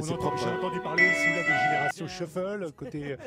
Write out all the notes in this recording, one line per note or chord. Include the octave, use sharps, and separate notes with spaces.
F#4 B4
D4 E5 B6 C#7
F5 F#5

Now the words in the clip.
J'ai entendu parler ici ou là de génération shuffle côté.